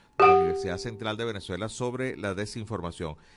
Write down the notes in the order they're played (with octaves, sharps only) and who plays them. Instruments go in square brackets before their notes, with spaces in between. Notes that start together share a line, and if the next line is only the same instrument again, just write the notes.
[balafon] G4 F#5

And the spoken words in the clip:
de la Universidad Central de Venezuela sobre la desinformación.